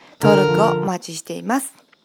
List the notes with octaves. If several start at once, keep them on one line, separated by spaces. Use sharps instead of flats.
D3 A#4
F3